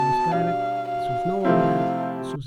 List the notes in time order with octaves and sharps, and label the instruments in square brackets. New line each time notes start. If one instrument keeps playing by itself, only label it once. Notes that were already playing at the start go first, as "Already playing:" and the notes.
Already playing: [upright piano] B2 B3 [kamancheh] A5
[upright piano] B2 G3 D4 [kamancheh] F5
[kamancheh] F5
[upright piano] C3 F3 A3 C4 E4 [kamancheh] F5